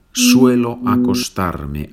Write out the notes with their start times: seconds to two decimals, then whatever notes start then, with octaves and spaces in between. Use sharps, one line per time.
0.18 B3
0.83 B2